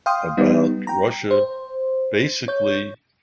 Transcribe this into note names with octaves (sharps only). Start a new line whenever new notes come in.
F5 G5 C6 D#6
G3 B3 D#4
G5 A#5
C5
C#5 G6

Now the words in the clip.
about Russia. Basically,